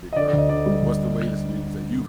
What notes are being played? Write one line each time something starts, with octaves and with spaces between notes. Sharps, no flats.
D#5
D3 D5
D5
D2
D#5
D3 D5
G3
D2